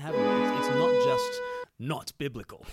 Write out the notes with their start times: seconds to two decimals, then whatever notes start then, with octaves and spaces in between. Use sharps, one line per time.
0.12 G#3 B3 D4 B4